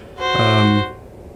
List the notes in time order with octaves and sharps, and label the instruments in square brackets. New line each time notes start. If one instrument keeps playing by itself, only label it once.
[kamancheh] F#4 C5